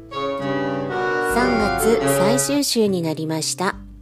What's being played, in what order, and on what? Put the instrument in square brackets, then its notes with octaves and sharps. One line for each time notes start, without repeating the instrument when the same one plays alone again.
[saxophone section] C#3 C#5
G2 C#3
B2 D4 F#4 A#4
F2 C3 F#3 F5
D3 F#3 A4
C#3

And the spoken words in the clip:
3月最終週になりました。